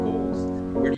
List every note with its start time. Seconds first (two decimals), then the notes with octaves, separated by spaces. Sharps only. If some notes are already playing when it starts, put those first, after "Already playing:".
Already playing: F#2 F#3 A#3 C#4 F#5
0.32 F#2
0.75 F#3 A#3 C#4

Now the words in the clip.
goals. Where do